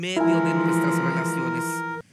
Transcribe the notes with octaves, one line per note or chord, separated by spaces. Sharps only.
E3 F3 G#3 E4 A#4 G#5